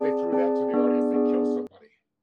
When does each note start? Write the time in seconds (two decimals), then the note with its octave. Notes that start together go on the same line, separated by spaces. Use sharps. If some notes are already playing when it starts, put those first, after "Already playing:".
Already playing: C4 G#4 D5 A5
0.32 C4 G#4 D5 A5
0.74 B3 D4 G#4 D5
1.14 B3 D4 G#4 D5